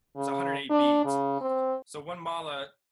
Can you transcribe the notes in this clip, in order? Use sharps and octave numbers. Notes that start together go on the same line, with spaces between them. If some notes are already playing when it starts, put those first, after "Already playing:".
C#3
D4
C#3
C4